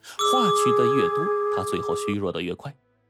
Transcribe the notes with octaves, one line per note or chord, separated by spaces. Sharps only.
G#4 D6 E6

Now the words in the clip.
化去的越多，他最后虚弱的越快。